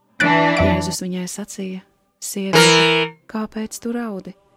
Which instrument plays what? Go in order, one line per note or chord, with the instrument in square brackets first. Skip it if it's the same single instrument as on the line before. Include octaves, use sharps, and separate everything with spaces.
[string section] E3 D4 [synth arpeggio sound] F#6 A6 D7
[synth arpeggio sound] F2 E5 D7
[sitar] E3 A#4